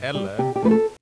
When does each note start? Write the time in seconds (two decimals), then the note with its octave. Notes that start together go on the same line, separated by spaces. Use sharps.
0.15 G3
0.38 C3 G4
0.56 G4
0.62 F3 A3 B4
0.71 A4